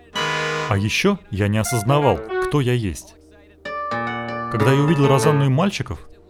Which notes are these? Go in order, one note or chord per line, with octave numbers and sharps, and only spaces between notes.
D#3 G#3 A#3 B3 B5
F5
E3
A#3
A2
F#4
D5
A#2
F#5
D5
C#3
A5
A3
A2